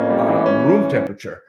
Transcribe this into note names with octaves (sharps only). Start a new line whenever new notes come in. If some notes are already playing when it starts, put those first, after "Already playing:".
Already playing: F2 A2 A#3 C#4
G3
E3
C#4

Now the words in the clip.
um, room temperature.